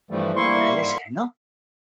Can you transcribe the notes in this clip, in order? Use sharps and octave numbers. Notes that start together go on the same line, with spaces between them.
G2 E3 F3 G3 A3
G3 A#3 E4 C6 C#6
G#2